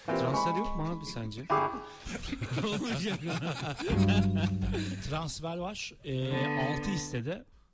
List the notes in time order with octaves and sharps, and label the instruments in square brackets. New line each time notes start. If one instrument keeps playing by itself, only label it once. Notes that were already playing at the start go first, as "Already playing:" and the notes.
[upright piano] A#2 C4 G4 [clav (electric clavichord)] E3
[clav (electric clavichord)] G#3 [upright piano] B5 C#6
[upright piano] G1 G#4 [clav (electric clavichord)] E4 G4
[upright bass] G2 F#3
[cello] D3 B3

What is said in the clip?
Transfer yok mu abi sence? Olmayacak. transfer var. E, 6 istedi.